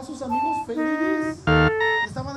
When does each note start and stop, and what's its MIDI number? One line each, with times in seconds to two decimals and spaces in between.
0.30 0.61 81
0.75 1.30 63
1.47 1.68 39
1.47 1.96 69
1.47 1.68 77
1.80 2.05 82